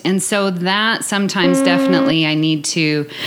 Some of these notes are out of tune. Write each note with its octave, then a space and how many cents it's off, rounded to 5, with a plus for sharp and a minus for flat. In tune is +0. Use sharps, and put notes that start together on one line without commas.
C#4 -45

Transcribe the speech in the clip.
And so that sometimes definitely i need to